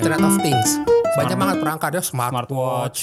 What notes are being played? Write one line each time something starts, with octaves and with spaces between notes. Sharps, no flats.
E4
G3
F#5
F#5
D4
A#4
E5
B2
C#4
D#4